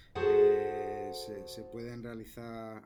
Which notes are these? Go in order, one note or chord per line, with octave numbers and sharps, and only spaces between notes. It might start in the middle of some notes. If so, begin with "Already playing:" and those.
F#4 G#4 A4 C5 F#5